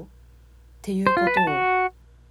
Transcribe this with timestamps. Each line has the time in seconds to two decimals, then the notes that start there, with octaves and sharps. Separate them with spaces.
1.07 C5
1.17 F4
1.27 B4
1.37 A5
1.47 F#4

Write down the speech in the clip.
っていうことを